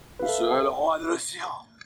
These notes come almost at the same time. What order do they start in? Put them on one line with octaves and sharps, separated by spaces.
B4 F5 E5 A4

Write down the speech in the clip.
je serai le roi de l'océan,